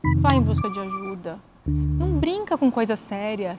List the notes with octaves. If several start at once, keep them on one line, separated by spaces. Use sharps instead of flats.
F2 C3 D#3 B5
C6
D6
D2 D3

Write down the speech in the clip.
vá em busca de ajuda. Não brinca com coisa séria.